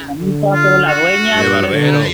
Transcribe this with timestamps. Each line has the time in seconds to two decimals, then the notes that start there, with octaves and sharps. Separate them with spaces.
0.19 D3
0.54 F4
0.87 F#4
1.35 G2
1.73 D3